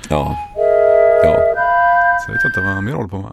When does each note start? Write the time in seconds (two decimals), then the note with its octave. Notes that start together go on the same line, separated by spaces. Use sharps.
0.12 G#5
0.57 G#4 A#4 D#5 E5
1.56 F5 B5 F#6 G6
2.32 G6